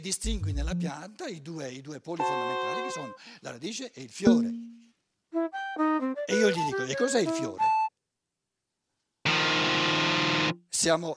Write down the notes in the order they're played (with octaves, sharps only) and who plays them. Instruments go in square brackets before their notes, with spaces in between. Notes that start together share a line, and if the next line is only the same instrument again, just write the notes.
[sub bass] G#1
G2
A#1
F3
[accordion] F#4 [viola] C5 [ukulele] A5
[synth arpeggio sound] A#3
[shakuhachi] E4
G5
D#4
C4
D5
B4
A5
G4
C#5
E4
A5
[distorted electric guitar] D#3 F3